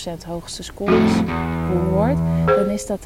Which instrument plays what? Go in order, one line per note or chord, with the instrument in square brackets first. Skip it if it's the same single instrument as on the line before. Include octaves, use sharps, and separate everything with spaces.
[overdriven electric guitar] F2 A2 [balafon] F#4 A4
[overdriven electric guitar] E2
[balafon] G#4 C5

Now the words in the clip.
2% hoogste scores behoort, dan is dat